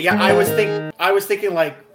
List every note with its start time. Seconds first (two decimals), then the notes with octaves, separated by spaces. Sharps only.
0.11 G#3
0.19 C5
0.29 F3
0.42 G#4
0.47 D#3 A#4
0.65 G#4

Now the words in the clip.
Yeah, I was think I was thinking like